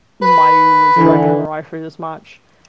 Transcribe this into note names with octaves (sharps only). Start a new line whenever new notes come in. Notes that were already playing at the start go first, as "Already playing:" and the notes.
B4
D3 E3